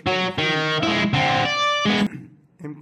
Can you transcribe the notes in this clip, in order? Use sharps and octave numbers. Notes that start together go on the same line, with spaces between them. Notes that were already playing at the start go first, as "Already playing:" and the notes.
F#3
D#3
G#3 E4
D3 C4
D5
G#3 B3